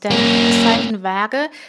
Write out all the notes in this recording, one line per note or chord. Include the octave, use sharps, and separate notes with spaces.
A#3 C#4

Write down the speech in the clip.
Denn das Zeichen Waage